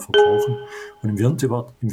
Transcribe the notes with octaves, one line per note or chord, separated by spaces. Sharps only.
G#4 G#5